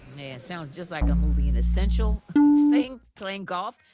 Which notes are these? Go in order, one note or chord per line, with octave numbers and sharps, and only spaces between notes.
A#1
D4